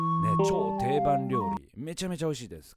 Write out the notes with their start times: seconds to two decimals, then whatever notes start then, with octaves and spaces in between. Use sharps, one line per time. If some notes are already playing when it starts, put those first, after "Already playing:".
Already playing: E3 C#6
0.39 G3 A#5
0.58 A5
0.78 G5
0.96 F5
1.32 C#6
1.40 A#5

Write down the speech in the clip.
ね、超定番料理、めちゃめちゃ美味しいです。